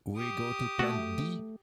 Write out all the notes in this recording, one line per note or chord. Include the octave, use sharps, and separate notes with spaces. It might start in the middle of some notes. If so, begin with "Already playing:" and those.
G4 D#6
A3 F#4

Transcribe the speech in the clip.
We go to plan D.